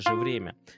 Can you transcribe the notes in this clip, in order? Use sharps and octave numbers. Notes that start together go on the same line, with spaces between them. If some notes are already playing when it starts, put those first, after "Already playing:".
F4